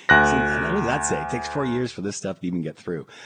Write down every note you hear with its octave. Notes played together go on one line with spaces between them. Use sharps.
D2 F#6 A#6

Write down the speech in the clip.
since. What does that say? It takes four years for this stuff to even get through.